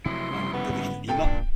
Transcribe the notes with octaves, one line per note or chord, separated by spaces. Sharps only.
C3 F3 F#3 A3 E4 C6
C#3 G3 E4
B3
G#2 D3 C#4
A#2 A4 G5
D4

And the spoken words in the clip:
あの出てきた今。